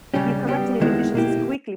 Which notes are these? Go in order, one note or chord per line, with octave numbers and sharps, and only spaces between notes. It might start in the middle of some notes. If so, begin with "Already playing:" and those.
C#3 G3 C#4 G4
G3 B3 G4
D#2 D#3 G#3 B3 E4
B2 A#3 E4 G4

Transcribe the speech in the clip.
you're correcting your deficiencies quickly.